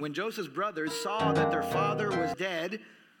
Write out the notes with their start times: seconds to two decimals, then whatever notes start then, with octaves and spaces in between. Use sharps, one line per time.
0.87 E4 A#4
1.19 F#2 D#3 E3 F#4
1.35 F2 G#3 D4 A5 A#5
1.71 B2 D#3
2.11 F2 F4 E5 G5 C6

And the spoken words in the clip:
When Joseph's brothers saw that their father was dead,